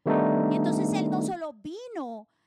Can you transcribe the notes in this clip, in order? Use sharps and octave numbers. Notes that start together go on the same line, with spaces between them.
D#3 G3 A3 B3 D4 D#4